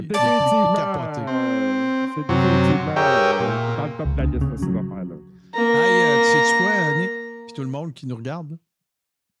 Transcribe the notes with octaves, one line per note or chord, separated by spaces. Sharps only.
D5 A5
C4
F#2 C3 F#3
G4 G#4 A#4 C#5 E5 G5
A#2
C#2
D2
C#3
F#3
A#3 A#5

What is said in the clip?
les- plus capotés. euh, c'est définitivement dans le top de la liste, là, ces affaires-là. Hey, tu sais-tu quoi, Nick? Puis tout le monde qui nous regarde,